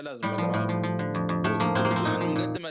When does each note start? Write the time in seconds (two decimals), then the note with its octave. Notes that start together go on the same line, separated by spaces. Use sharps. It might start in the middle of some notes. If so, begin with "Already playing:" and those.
0.23 A2 G3
0.38 F3
0.54 A2
0.69 F3
0.83 F3
0.99 D3
1.15 F2
1.29 F2
1.44 A2 A3
1.60 F3 A#3
1.75 A2 C4
1.85 A#3
1.91 F3
1.96 C4
2.05 A#2 D#4
2.21 F3
2.36 A#2